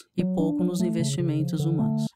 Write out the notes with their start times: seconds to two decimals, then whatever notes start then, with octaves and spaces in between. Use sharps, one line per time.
0.19 F#3
0.39 D4
0.59 F#3
0.79 A3
0.99 C#3
1.19 C#3
1.40 F3
1.59 D3
1.79 A3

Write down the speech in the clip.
e pouco nos investimentos humanos.